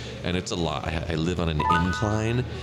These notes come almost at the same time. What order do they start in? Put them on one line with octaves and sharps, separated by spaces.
B5 A5 D#6 F#6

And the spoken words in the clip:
And it's a lot. I, I live on an incline